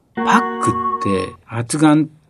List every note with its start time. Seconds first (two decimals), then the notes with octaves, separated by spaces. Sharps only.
0.17 A#3 F#4 C#6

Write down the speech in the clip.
パックって発がん